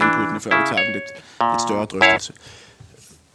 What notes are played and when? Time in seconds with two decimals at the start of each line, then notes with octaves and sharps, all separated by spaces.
0.01 E3 D4
0.51 C#3 E4
0.77 C#5
1.41 A#2
2.01 F#2 E4 C#5 F5